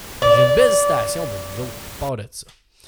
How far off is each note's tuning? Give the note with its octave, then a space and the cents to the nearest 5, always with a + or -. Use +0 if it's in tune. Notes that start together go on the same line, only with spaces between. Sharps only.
D5 -25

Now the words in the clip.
Puis j'ai une belle citation pour vous autres en part de ça.